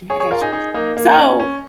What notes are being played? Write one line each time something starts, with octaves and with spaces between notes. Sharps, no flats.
G#4 C#5
G#4 C#5
F4 A#4
D#4 G#4
D#4 G#4
A#3 D#4
A#3
D#4
C#4
C#4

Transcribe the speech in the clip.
you. I got you. Mhm. So,